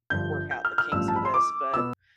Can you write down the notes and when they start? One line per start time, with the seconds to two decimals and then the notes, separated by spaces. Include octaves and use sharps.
0.10 G1 G2 F3 G6
0.51 G6
0.65 F6
0.78 F6
0.92 A1 G2 F3 E6
1.08 A5
1.16 B5
1.25 C6
1.34 D6
1.74 B2 B3 E6